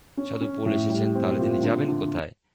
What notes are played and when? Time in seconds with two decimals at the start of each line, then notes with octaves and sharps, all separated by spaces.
0.17 C#4
0.41 C#4
0.66 A2
0.90 G3
1.15 C4
1.39 A#2
1.63 D3
1.88 D3